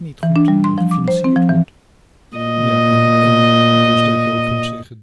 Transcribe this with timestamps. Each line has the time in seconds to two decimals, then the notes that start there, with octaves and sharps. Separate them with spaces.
0.23 E3
0.36 D4
0.48 G3
0.64 C6
0.78 F3
0.91 D6
1.08 C5
1.24 C4
1.36 F3
1.49 E3
2.36 A#2 D#5